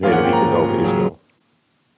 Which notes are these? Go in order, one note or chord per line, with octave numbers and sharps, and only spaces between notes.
G#2 F3 A#3 C#4 F4 F5
F#5
G5
A#5
C#3 F#3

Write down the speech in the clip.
hele weekend over Israël.